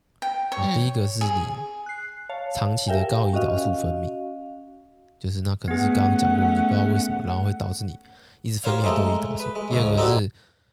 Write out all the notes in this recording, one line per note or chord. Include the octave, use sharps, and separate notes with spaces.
G5
C#5
G#4
F#6 C7
C#5 F5 A5
G4 A#4 E5 F5 G5 G#5
C#4 F#4 D#5 F5
A3 B3 C#4 G#4 F#5
F4 G4 A#4 C5 C#5 F5
G#3 A3 D#4
B4
G#3
C#2 G#2 F3
C4 D#4 F#4 G4 A4 D5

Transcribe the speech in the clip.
啊，第一个是你。长期的高胰岛素分泌，就是那可能是刚刚讲过，你不知道为什么，然后会导致你一直分泌很多胰岛素。第二个是